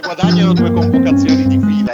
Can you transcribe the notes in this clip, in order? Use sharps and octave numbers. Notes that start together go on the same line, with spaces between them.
G2 F3
G2
G2 A#3
G2
G2 C4
G2 C#4
G2 C4
G2
G#3